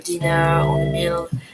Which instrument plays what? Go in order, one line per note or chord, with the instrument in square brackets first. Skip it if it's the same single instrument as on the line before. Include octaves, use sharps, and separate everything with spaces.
[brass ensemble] C2 [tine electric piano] D3 [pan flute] E5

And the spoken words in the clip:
dinner, on a meal,